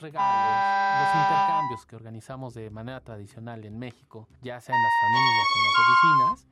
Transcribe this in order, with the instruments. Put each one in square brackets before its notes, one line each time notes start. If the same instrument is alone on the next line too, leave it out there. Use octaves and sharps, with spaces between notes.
[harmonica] G5 B5
[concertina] A#5
[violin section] C#6
[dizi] C6 [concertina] F6